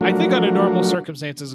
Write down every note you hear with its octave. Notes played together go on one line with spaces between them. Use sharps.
F3 F#3 A3 D4 F#4 A#4